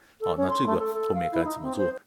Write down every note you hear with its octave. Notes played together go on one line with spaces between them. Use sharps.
A4
C#4
C6
A3
A4
A4
F5
E4
D#4
C4
C5